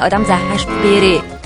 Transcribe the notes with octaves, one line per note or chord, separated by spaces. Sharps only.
F#2 C#3 C#4 C5
F2 A2 G#4 E5 C6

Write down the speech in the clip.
آدم زهرش بره.